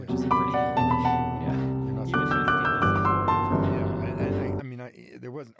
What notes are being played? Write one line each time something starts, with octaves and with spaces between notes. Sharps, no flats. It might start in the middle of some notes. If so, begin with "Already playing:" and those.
E2 C3 F#3
B5 D6
D5 F#5
E1 E2 C3 A5
B5
F#5 A5
C2 C3 G3
E2 D3 F#3 D6 F#6
E6 G6
D6 F#6
E6 G6
G1 G2 E3 G3 D6 F#6
D6
C6 E6
A5 C6
G1 F#2 E3 G3
G1 F#2 D3 G3